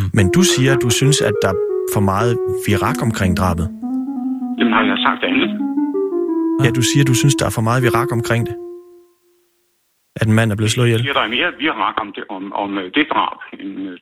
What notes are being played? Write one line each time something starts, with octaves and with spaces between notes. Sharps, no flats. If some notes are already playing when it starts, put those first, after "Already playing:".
F4
F4
F#4
G4
G#4
A#4
G#4
F#4
F#4
F4
B3
A3
G#3
A3
B3
C4
C#4
B3
C4
B3
A#3
B3
C4
B3
C4
G#3
C#4
D4
G4
F4
E4
F4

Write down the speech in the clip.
Men du siger, at du synes, at der er for meget virak omkring drabet. Jamen har jeg sagt andet? Ja, du siger, at du synes, der er for meget virak omkring det. At en mand er blevet slået ihjel. Jeg siger, der er mere virak om det, om, om øh, det drab, end øh,